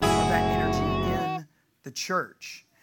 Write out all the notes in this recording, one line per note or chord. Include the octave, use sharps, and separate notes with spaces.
F#1 F#2 A2 E4 F#4 G#4